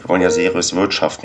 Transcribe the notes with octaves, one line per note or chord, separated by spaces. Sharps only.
A#4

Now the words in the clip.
Wir wollen ja seriös wirtschaften.